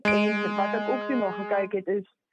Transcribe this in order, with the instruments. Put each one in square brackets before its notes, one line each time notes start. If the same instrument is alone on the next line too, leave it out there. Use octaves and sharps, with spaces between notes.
[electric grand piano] G#3 D7